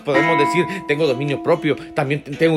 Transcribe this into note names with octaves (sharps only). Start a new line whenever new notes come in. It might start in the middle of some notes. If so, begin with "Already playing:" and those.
E4 F5 B5 A#6 C#7